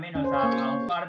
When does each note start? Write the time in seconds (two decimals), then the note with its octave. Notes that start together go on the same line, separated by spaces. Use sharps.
0.15 C#4
0.24 C5
0.34 C#5
0.43 A#3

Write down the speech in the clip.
menos a, un par